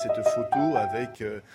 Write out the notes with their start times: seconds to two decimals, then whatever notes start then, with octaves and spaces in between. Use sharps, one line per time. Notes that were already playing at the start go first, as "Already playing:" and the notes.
Already playing: E5
0.09 D#5
0.26 D#5
0.52 G5
0.58 E5
0.76 G5